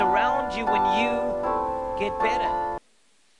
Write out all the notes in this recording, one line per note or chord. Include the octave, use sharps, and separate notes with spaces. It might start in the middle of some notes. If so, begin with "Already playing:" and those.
Already playing: B3 D4 F4 A5 B5
G3 B3 D4 A5
A3 C4 E4
A3 D4 F4 A5
B5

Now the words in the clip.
around you when you get better.